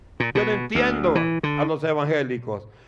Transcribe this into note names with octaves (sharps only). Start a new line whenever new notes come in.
A#2
B2
D2
E3
D3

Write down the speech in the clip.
yo no entiendo a los evangélicos,